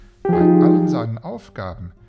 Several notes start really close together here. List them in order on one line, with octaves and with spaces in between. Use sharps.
G4 F3 G#4 F4 D#4